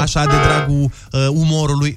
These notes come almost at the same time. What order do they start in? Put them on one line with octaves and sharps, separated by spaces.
G#4 A3 F#4 A#4 C5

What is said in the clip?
așa de dragul uh, umorului.